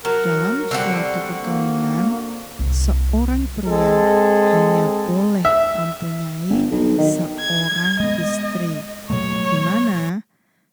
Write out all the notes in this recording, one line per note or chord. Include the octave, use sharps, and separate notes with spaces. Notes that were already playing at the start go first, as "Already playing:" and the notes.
F#3 A#4
D3 G3 C4 F#4
A#3
C2 E4
G#3 C4 A4
E5
G1
B1
D#3
G#6
G#3 B3 D#5
B2 F#3 A3 C#5